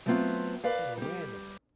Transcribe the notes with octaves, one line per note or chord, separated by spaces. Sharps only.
F#3 A3 B3 C4 F4
A#4 B4 D5 F5
G3 G4